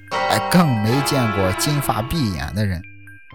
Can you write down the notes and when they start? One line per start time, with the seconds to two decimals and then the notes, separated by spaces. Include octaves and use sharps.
0.11 G3 F#4 A#4 C5 A#5 C#6 E6 B6
0.87 E4 F4 G#4 A4 G#5